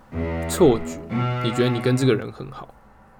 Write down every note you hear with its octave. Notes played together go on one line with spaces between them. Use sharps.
E2
B2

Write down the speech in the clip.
错觉。你觉得你跟这个人很好，